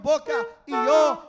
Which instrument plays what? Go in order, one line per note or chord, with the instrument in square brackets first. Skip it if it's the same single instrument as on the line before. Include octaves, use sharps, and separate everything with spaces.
[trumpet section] A#4
[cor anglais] F#4 [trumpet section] A4
[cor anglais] F4
E4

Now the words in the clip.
boca y yo